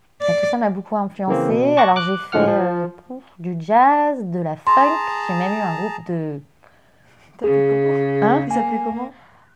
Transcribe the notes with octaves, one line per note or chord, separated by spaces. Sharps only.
D5
C#3 E3 A#3 C4
B2
A5 C#6 D6 F#6 A#6
D6 F#6
A2 D3 F3 F#5 F6
F3
G#4 A5 A#5 C6
C#3 G#4
A#3 G#5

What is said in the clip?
Et tout ça m'a beaucoup influencé. Alors j'ai fait pouf, du jazz, de la funk. J'ai même eu un groupe de. Il s'appelait comment? Hein? Il s'appelait comment?